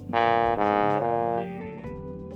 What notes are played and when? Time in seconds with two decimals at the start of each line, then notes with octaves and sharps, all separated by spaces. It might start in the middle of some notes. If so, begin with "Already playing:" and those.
0.13 A#2
0.57 G#2
1.01 A#2